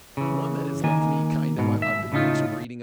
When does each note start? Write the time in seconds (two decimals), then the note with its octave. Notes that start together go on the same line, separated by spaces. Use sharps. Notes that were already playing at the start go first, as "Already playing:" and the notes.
0.17 C#3 E3
0.84 D#3 A#3 G#5
1.58 G#2 B2
1.82 E5
2.12 A2 C#3 A3 D#4 F4